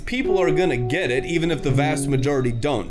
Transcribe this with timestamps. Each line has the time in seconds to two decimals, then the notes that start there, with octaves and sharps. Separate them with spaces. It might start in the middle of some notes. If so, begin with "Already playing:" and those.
0.25 F#4
1.69 C#3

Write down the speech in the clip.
people are going to get it even if the vast majority don't.